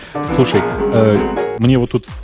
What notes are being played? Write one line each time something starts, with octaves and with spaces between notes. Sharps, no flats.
D3 D5
E3 F3 B3 D4
A#1 E2 G#4 A#5
G2 C#3 F#3 G#3
F#3 G#3 A3 B3 C4 F#4
F#4 G#4 A#4 C#5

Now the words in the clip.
Слушай, э, мне вот тут